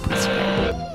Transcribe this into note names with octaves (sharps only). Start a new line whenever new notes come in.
G3 A#4 C5
G3